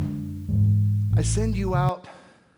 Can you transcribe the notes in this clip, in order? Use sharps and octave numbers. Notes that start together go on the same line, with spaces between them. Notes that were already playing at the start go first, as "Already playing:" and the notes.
Already playing: F#2 D3 G#3 D4
G#2 E3 G#3
A1 A2 E3
C#3